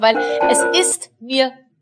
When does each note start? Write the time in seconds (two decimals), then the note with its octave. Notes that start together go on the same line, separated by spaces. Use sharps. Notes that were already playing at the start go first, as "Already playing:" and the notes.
0.15 D4 A#4 C5 F#5
0.29 D5
0.40 C#4 F4 C5 D5 G5 A5
0.58 F4 A#4 C5 C#5